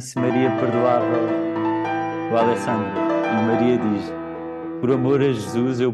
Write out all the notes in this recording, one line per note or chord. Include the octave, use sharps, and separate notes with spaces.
A2 E5
G5
A2 E5
D5
E3 E5
E5
E3 C5
D5
A2 E5
A2
A5
E3 G5
E3
G2
G2
E3 E5
D5
E3 G5
G5
E2 E5
E2
E3
E3
E3
E2
C3
E2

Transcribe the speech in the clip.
se Maria perdoava o, o Alessandro. E Maria diz: Por amor a Jesus, eu